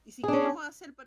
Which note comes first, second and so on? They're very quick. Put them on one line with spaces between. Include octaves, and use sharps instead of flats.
G#4 D4 C#4